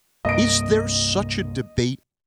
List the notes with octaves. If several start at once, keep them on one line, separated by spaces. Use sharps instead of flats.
C2 G2 A#3 D#5 D7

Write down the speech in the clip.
Is there such a debate